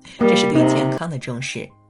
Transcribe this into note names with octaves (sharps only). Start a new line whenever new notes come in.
G3 A#3
C3 D#4